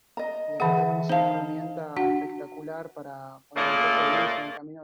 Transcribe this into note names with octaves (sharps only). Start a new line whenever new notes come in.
D#5 A#5
D3 E3 G#4 E5 F#5
D#4 C5 F5 A5
D4 F#4 F#5
A#2 C#3 A3 A#3 D5